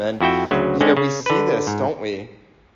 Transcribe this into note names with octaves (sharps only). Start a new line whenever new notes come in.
F2 E4 F#4 E5 G5
D2 C#3 F#3
D3 G#3 C4 C#4
C#3
D3 B4
G#2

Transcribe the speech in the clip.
And, you know, we see this, don't we?